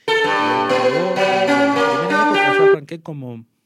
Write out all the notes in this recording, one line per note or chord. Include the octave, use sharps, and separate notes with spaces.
A4
G2
B3
F#3
C#4
A#3
D4
G4